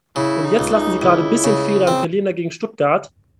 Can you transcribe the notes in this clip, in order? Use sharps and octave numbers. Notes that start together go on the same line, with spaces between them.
C#3 E4
D#4
C#2
D#4
C#2 E4
C#3
C4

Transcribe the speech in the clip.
Und jetzt lassen sie gerade ein bisschen federn, verlieren dagegen Stuttgart